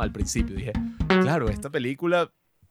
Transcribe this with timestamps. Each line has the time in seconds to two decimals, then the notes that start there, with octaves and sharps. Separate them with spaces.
0.02 A#3
0.21 C#4
0.39 A#3
0.57 C#4
0.75 A#3
1.00 D#3
1.10 F#3
1.47 G#3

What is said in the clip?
Al principio dije, claro, esta película,